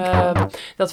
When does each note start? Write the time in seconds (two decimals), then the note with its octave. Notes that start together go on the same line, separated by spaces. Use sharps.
0.13 F#2
0.36 G2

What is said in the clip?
ik Ehm, ook. Dat